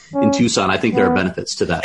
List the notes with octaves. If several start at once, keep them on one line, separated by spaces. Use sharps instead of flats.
C#4
B3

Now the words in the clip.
in Tucson, I think there are benefits to that.